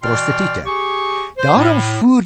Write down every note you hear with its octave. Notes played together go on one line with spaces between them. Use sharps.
B2 E3 D5 G5 C6 F6
G4 G#4 G#5 C#6
C5
A2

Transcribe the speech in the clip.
prostituie. Daarom voer